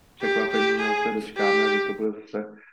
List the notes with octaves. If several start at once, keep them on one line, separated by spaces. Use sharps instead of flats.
G4
G4
G#4
G4